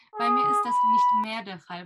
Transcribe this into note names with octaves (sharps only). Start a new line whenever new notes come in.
G#4
B5